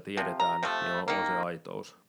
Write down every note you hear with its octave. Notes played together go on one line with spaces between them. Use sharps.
C3 F3
A#5
C3 F3 A3
D#3 A#3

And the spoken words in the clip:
tiedetään, niin on, on se aitous.